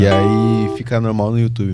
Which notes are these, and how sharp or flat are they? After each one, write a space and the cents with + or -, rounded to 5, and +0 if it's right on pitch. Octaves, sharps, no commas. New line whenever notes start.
E4 -15 G4 +0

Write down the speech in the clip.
E aí fica normal no YouTube.